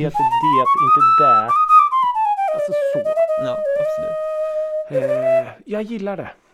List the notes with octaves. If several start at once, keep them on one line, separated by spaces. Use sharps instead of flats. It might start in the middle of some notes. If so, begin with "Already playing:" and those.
G#5
A5
A#5
B5
C6
C#6
D6
D#6
E6
D6
D#6
D#6
D6
C6
B5
A5
G#5
G5
D#5
D5
D5
C#5
D5
D#5
E5
D#5
C#5
D5
D#5
C5
C#5
D5
D#5
E5